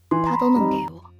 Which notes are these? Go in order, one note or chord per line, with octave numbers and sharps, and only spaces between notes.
E3 C6
A#5
B5
G3 C4 D#4 A#5